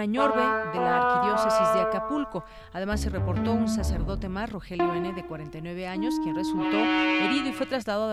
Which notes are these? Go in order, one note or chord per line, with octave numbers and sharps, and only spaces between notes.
A3
B3
A3
C#2
G2
A3
D2
F#1
F4
D#4
F#3